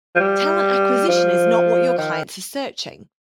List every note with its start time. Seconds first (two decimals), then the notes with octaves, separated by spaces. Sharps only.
0.15 F3
0.19 G3
1.08 F3
1.98 D#3